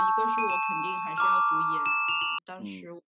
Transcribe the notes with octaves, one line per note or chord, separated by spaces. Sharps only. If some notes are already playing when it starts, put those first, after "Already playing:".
Already playing: A5 C#6 E6 G6
D#7
E7
A#5 D6 F6
E7
F7
F#7